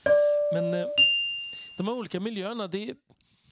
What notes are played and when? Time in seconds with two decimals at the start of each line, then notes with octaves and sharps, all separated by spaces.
0.06 D5
0.98 F7